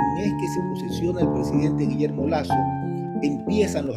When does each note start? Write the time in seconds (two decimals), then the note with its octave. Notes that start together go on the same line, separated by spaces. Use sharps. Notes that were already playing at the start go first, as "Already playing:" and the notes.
Already playing: E1 D2 G#5 A#5
0.25 D3
0.57 F#3
0.89 E1
1.22 D2
1.53 D3
1.86 A3
2.18 F2
2.50 C#3 G5 A5
2.82 F3
3.15 A3
3.47 F2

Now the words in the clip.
mes que se posesiona el presidente Guillermo Lazo, empiezan los